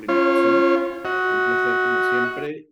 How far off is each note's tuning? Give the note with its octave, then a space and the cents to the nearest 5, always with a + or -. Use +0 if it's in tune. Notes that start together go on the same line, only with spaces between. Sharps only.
C#4 -10 F4 -20 C#5 -45
F#4 +0 D#5 +35